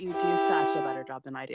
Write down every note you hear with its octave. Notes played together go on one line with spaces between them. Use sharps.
E4 G4